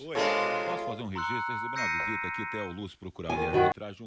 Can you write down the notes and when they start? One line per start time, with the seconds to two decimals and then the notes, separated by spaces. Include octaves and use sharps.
0.15 B2 G#3 A#3 D4 F4 A4 C#5
1.16 A#5 C6 E6 F#6 C#7
1.75 E6 G6 A#6 C7 C#7 D#7
3.29 D#2 G#5
3.53 F#2 D#3 G3 F#4